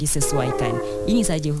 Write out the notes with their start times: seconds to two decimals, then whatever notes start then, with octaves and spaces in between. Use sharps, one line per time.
0.22 B2 G#4
0.36 A2
0.51 G#2 G4
0.61 F#4
0.70 F4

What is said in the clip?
disesuaikan. Ini saja